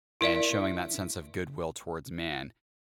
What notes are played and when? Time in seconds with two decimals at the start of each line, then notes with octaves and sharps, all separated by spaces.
0.21 E4 A#4 D5 E5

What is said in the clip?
and showing that sense of goodwill towards man.